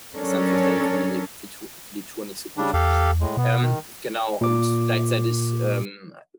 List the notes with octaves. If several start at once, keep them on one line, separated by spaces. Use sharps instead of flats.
F#3 C#4 D4 A4 A#4 C#5
C#3 G3 D4
E2 G4 A4 F5
A2 G#3
B2 B3
D#3
A#2 D6